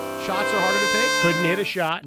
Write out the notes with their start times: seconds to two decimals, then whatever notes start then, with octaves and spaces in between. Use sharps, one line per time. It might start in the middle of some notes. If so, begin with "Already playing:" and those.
Already playing: G2 E3 C4
0.33 C5
0.79 D3 A3 D4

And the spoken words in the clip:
Shots are harder to take. Couldn't hit a shot.